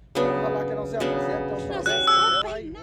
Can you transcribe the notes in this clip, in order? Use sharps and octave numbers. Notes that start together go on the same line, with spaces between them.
C#3 F#3 B3 D4
C#3 F#3 B3 D4
G3 C#4 F#4 F#6
E6